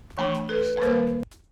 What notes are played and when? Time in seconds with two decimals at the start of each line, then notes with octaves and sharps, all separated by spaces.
0.18 E3 A3 D4
0.49 A4 B4
0.77 B4
0.82 D#3 G3 A#3 A#4 C5